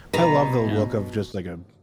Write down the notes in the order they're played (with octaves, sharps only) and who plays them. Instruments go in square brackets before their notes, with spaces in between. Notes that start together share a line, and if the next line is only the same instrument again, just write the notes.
[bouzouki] B2 A#5 [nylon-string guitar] B4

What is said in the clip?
I love the Yeah. look of just like a